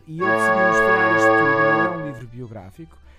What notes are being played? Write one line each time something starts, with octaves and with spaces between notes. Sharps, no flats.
A2 C#5